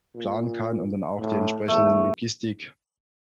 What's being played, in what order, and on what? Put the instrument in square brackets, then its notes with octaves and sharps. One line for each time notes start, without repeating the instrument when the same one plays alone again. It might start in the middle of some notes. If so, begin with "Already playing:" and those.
[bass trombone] A#2
A2
[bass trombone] E2 [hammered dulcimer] A3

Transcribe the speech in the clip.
planen kann und dann auch die entsprechenden Logistik,